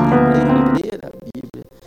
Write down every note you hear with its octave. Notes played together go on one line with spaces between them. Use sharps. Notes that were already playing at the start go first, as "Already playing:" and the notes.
Already playing: D2 D3 F3 A#3
B3
C4